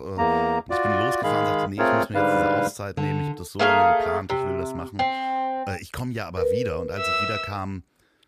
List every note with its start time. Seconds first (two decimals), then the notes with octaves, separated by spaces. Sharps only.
0.18 E2 A#3 A#5
0.70 F4 F#4 D5
1.23 D#3 G#3 G#4 F5 B5
1.78 A3 C4 F4 G#4 A#4 C#5
2.15 G#2 D3 G3 B4 F5
2.97 D3
3.59 A3 A#3 G#4 F5
4.30 C3
4.99 C4
6.37 A#4 B4
6.97 E5 E6